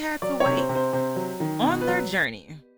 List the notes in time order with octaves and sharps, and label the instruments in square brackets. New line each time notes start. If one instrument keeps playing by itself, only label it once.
[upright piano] F#3 D5
C3 C#5
C5
C3
C5
C3 C5
F#3
D#3
B2
B4
F#3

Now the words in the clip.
had to wait. On their journey,